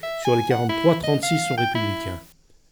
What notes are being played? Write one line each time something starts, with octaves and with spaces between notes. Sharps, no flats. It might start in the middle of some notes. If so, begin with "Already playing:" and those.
E5
G#5
F#5
E4
D#5
F5
G5
E4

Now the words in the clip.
Sur les 43, 36 sont républicains.